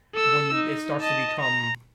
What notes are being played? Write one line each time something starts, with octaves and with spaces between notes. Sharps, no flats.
A4 E6
D#4
D#5 A5
A#5